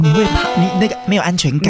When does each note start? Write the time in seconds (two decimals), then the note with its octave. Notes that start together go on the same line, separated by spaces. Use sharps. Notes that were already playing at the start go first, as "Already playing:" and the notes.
0.04 A3
0.14 A3
0.24 D4
0.34 F4
0.45 B3